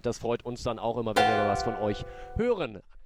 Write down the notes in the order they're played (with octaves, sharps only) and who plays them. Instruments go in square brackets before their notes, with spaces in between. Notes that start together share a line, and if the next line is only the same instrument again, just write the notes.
[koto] F4 G4 C5 [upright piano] B4 F#5